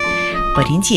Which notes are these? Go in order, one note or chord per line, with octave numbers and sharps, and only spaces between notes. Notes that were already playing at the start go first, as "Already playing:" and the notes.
Already playing: D5
D#5